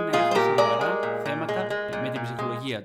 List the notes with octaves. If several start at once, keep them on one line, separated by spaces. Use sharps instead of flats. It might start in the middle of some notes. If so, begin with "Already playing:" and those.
Already playing: G#3
A#2 F4 G#4
C5
A#2 G4 A#4
G#3 A#4 D5
G#3
A#2
A#2
G#3
G#3
A#2
A#2
G#3